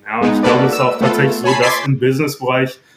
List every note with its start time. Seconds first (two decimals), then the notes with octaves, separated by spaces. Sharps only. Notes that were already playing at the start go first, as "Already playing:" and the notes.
0.21 G#3 B3 D#4
0.43 A#3 F#4 A4 B4 D5
0.72 E6
1.01 A3 B3 F4 A4
1.44 C#5 G#5 A5 B5 C7
1.62 C6 D6 G#6 A6 B6 C7